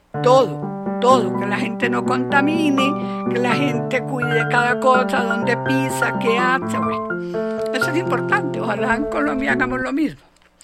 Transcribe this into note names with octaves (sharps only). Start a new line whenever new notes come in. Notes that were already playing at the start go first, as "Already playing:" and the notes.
D3
D3
G3
G3
B2
G3 B5
G3
B2
B2
G3
B2
G3 D6
G3
B2
D3 E6
A3
D3
D3 F6
G6
F6
A3
F6
A3
G3 F6
G3
F6
C3
C3 G6
C3
F6
G3
C6
F3 D6
A2
C6
A3 D6
C6
F3 F6
A3
A3
C3 F6
F3
C3
A3
A3
A3
A3
B2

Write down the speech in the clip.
todo, todo, que la gente no contamine, que la gente cuide cada cosa, dónde pisa, qué hace, bueno. Eso es importante, ojalá en Colombia hagamos lo mismo.